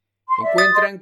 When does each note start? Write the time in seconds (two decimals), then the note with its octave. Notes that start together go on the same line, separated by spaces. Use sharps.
0.29 C6
0.43 D5 E5
0.58 D#6 A6
0.75 D#5 C6